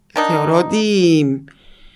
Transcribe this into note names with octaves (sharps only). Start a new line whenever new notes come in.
D#3 D4 D#4